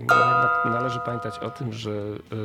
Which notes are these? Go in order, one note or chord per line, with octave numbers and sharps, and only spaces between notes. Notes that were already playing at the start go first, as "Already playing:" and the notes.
B4 F5 D#6 F6